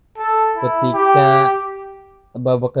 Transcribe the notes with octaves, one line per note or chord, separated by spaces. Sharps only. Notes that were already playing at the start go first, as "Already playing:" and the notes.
A4
E4
G4